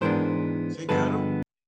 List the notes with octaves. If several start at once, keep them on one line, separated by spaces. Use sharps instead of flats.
G#2 E3 G#3 B3 D4 A#4 C5
G2 D3 F3 G#3 B3 A4 B4